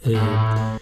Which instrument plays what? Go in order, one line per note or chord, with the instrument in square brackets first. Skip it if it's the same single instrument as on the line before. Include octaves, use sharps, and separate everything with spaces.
[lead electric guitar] A2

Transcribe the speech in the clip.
Uh,